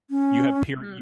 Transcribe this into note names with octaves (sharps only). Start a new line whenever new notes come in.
C#4